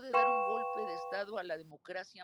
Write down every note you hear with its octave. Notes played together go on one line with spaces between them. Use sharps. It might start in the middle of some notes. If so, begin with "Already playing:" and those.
B4 F5 G5 C6 C#6 E7